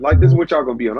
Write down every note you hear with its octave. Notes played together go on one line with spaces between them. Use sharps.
F2
E2
C3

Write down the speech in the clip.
Like this is what y'all gonna be on?